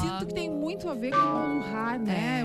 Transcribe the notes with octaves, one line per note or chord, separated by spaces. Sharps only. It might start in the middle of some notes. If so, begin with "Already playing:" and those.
F3 G#3
D3 C#4 E4 C#5 D6
F#5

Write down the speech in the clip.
Sinto que tem muito a ver com honrar, né?